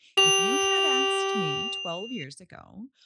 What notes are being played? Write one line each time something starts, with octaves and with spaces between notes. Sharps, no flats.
G4 F7